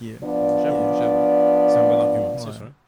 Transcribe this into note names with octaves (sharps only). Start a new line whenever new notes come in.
F3 B3 D4 D5